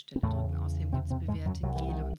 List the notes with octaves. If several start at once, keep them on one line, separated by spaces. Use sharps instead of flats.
C4
E2 A2 C#3 A3
C3 C4
C3 C4
G#2 G#3
F#2 F#3
C2 C3 F#3
E3
D#3